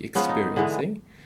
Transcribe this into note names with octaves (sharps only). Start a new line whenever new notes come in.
F3 G#3 B3 C#4
D#4
D3 E3 G#3 B3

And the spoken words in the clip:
experiencing.